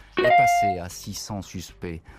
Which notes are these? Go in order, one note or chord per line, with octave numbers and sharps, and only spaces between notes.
F#4
D#5
F5